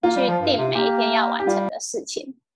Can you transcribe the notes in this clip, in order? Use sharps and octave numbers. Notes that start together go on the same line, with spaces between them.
A#3 F4
G3
F3
G2
C3
A#3 G4
G4
G3 F4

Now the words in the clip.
去定每一天要完成的事情。